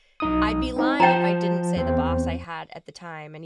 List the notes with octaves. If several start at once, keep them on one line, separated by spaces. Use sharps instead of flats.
B1 D#4 D#6
C4 D#4
F3 G5 A5 A#5 G6
E2 C4 C5